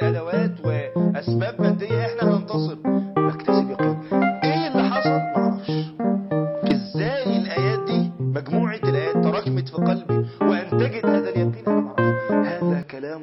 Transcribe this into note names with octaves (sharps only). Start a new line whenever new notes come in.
A#2 G#4
F3 G#3 A#4
A#2 C5
F3 G#3
A#2
F3 G#3
A#2 A#4
F3 G#3
D#3
G3 C4
D#3 G4
G3 C4 G#4
D#3 C5
G3 C4
F5
D#3 G5
G3 C4
D#5
D#3 F5
G3 A#3
D#3
G3 A#3
D#3 D5
G3 A#3
D#3
G3 A#3
C3 G4
F3 A#3
C3
F3 A#3
C3 G#4
G4
G#4
F3 A#3
C3
F3 A#3
A#2 G#4
G#3 D4 G4
A#2 G#4
G#3 D4 A#4
A#2
G#3 D4
A#2 C5
G#3 D4
F3